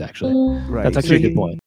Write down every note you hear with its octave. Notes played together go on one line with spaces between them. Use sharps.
C4
C2
E3